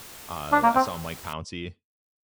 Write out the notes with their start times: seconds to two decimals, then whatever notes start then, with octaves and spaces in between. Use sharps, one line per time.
0.52 D4
0.63 A#3
0.75 C4